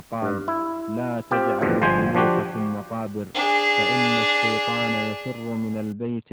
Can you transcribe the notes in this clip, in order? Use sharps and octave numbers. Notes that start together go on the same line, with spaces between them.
G2
E4
C4 F4 G4
E2 G2 B2 D3 F3
G1 F3 G#3 C5 G#5
F3 D4 F#4 G4
D4 G#4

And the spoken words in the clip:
قال لا تجعلوا بيوتكم مقابر فإن الشيطان يفر من البيت